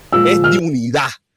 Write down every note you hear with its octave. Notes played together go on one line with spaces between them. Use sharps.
A#2 F3 G#3 E6
F6